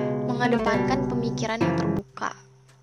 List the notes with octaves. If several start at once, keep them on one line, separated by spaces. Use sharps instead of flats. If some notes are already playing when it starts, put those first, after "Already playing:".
Already playing: C#2 B2 G#3
B3
A#3
A3
G#3
C#2 B2 G3
F#2 C#3 E3 F3